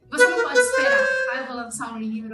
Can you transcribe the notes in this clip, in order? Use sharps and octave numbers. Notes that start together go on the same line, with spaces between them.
B4
A#4
B4
C5
C#5
C5